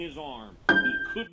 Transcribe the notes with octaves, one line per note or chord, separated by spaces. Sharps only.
G6